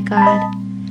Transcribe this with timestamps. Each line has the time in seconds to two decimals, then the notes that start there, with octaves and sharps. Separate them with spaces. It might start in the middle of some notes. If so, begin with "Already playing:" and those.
0.17 A5
0.22 B5
0.27 D#5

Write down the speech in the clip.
God.